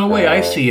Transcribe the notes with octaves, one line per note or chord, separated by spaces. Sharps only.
F2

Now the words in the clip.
the way I see